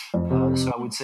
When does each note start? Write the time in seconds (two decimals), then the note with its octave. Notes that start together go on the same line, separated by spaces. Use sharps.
0.14 F2
0.30 C3